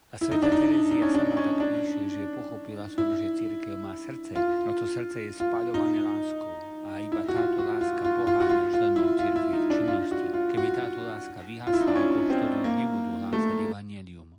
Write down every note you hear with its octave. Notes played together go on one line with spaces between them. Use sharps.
E4
D#4
D4
D#4
D#4
C#4
D4
C#4
D4
E4
F4
F4
D#4
E4
F#4
F4
F#4
F4
F4
F4
F#4
F4
F4
E4
F4
E4
D#4
D4
F4
F#4
F4
F#4
F4
E4
D#4
D4
C#4
C4
A#3
A3